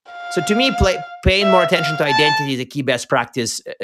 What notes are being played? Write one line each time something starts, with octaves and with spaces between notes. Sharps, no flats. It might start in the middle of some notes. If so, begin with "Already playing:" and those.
F5
E5
F5
A5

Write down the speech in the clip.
So to me, play, paying more attention to identity is a key best practice uh,